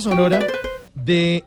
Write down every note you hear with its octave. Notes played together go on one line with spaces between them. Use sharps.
F#4 G5
B4 E5
D5
C5
B4
C5